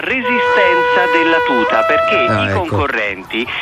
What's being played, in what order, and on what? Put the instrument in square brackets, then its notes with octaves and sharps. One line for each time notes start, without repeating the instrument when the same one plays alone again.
[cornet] B4
E5